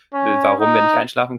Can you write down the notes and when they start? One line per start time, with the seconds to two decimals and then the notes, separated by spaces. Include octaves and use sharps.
0.14 C#4
0.59 D#4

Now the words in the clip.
äh, warum wir nicht einschlafen